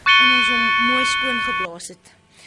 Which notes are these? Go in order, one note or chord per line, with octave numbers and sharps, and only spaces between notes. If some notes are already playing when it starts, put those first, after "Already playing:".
C#6 F#6 A6 C#7 D#7 G7